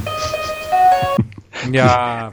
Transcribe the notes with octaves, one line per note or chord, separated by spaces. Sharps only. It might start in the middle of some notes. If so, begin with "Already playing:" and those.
D#5
D#5
F#4
C#5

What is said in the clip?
Ja.